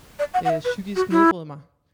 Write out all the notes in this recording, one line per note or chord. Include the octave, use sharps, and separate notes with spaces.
D5
F#5
F#5
E5
B4
F#4
E4